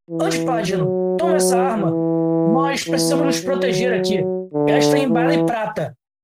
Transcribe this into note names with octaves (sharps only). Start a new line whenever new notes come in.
E3
F#3
F#3
E3
E3
F#3
D3
E3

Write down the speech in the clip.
Antes, Paladino, toma essa arma nós precisamos nos proteger aqui. Esta é em bala e prata.